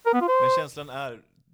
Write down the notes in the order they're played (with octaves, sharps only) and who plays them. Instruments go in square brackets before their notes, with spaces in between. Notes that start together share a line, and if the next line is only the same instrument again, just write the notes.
[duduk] A#4
B3
F4
C5